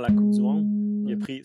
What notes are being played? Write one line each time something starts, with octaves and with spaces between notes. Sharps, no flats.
G#3